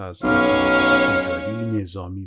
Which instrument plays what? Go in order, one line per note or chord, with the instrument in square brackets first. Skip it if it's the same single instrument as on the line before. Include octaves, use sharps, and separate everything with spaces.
[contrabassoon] B1 [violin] C#4 C#5 [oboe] F5